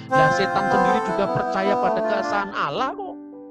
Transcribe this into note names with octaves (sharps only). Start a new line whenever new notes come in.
C4 C5
F4
C4
B3
A4
E4
B3
E4
B3
A3
F4
D4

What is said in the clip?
Lah setan sendiri juga percaya pada keesaan Allah kok.